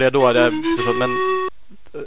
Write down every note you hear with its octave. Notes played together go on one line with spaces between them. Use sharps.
F#4
E4
D#4
E4
F#4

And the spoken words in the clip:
det då, hade jag förstått, men